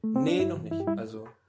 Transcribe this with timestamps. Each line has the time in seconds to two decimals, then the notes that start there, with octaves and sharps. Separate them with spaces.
0.04 A3
0.16 C4
0.27 D4
0.39 G2 E4
0.56 E3
0.71 G2 E4
0.80 G4
0.87 G3 E4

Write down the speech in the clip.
Nee, noch nicht. Also